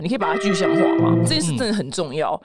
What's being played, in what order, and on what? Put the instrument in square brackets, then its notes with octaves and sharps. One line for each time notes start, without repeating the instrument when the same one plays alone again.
[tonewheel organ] G4 D#5 E5
[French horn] E4
[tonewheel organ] A#2 E3 F3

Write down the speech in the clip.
你可以把它具象化吗？这件事真的很重要。